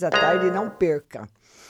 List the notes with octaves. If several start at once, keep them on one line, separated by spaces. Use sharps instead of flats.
C2 G#3 A#5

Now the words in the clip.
da tarde, não perca.